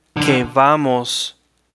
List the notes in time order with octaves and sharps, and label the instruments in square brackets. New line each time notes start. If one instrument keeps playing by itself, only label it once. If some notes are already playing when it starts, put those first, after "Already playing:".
[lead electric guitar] D3